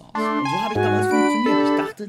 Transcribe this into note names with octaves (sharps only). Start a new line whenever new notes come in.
A3 D4 C6
G#5 A5
G#2 F#4 G#5
D4 B5 D7
D4 G4 A4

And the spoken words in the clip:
raus. Und so habe ich damals funktioniert. Ich dachte,